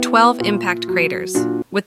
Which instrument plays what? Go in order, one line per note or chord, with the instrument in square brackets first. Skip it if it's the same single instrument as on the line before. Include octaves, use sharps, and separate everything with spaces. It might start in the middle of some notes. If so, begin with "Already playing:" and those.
Already playing: [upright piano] B3 [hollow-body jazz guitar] E4 G4
[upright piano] A#2
F#3
[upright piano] A#2 [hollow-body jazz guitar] D4 F#4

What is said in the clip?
12 impact craters, with